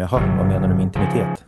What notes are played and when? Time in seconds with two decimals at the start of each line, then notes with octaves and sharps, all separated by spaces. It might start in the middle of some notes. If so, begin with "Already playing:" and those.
0.16 G1 C3 F#3
0.95 C#3 F3